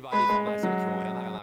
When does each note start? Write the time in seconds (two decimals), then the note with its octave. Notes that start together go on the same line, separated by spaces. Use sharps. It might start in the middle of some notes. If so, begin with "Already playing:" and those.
0.12 G#3 B4
0.29 G#3
0.47 G#3
0.63 F#3